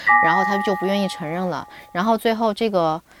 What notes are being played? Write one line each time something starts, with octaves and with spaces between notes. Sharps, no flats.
G#5 D6 A#6 B6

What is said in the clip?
然后他就不愿意承认了。然后最后这个